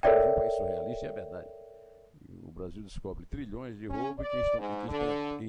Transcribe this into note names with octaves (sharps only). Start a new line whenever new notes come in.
A4 A#4 C#5 D5 E5 G5
C#4
D5
G#2
D3